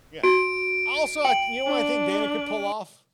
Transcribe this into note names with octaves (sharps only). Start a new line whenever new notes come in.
F#4 D7
G5 F#7
D4